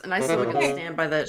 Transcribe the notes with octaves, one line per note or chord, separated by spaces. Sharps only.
C3
E3
B2
A#2
C#3